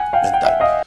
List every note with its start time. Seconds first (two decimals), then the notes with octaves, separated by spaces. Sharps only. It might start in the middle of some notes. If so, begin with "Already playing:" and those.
Already playing: F#5 G#5
0.13 F5 G5
0.33 G5
0.45 E5 F#5
0.60 D#5 F5